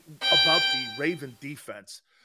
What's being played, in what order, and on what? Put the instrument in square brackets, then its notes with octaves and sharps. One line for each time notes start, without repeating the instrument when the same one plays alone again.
[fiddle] G5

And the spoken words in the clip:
about the Raven defense?